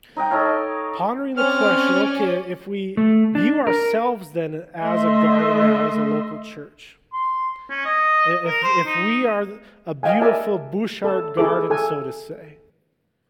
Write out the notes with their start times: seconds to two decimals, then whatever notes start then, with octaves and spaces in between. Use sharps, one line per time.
0.16 D#4 D#5 G5
0.31 D#4 A4 C#5 F5
1.37 C4 C#4 D5 F6
2.97 A3
3.35 D4
3.67 A#4
4.83 A3 D#5 E5 C6
7.13 C6
7.70 C#4
7.85 D#5
8.46 A#4
8.63 C5
8.86 D#4
10.03 D#5 F5 G5 G#5
10.21 A#4 D5 E5 G#5 A5
11.04 A4 A5
11.37 E4 G#4 A4 D6
11.70 A4 G#5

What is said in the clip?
Pondering the question okay, if we view ourselves then as a garden now, as a local church, if, if we are a beautiful Butchart garden, so to say,